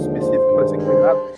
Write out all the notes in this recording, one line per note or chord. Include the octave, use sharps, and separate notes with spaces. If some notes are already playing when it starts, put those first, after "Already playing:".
Already playing: D#2 D3 F3 G#3
C5
G2 D#3 G#3
C5